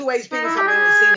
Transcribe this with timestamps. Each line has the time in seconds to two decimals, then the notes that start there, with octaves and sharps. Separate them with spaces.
0.32 D#4
0.44 E4
0.56 G4
0.68 G#4